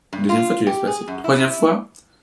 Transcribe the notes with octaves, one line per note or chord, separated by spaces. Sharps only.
G2
F4
G4
G#4
F#2
E4
E4